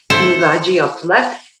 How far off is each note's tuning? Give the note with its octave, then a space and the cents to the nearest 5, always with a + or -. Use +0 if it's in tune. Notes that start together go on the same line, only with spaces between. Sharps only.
E4 +0 A4 +0 C5 +10